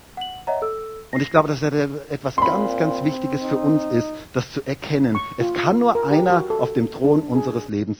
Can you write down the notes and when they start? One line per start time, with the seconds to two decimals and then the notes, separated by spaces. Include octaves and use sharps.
0.17 F#5 F#7
0.47 C#5 D#5 E5 F#5 A#5
0.62 A4 E6
1.13 A#6 C7
2.38 A#2 C4 B5 C6
3.42 D#4
5.15 C#6
5.40 F4
5.58 F4
5.95 A#4
6.11 G4
6.30 F#4
6.50 A4
7.04 D4
7.35 G#4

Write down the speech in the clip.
Und ich glaube, dass das etwas ganz, ganz Wichtiges für uns ist, das zu erkennen. Es kann nur einer auf dem Thron unseres Lebens